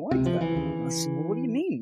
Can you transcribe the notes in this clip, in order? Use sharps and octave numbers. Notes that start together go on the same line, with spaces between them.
C#2 C3
F3
E3
D#2 C#3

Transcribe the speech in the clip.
to like that." And I said, "Well, what do you mean?